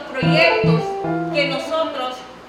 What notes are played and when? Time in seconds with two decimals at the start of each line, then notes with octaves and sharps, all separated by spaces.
0.22 E3 F4
0.36 C5
0.43 B4
0.50 A4
0.64 E3
0.77 G4
1.04 E3 F4
1.31 E4
1.58 E4
1.66 D4
1.83 D4